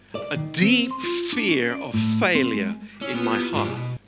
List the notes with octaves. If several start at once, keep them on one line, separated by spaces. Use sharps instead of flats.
D5
D#3
C4
C6
F4
D4
C#4
D5
A2
C4
G#3
C#4 E4
B3 E4 F4 G4
G#2 G3 G#3
B2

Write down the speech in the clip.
a deep fear of failure in my heart.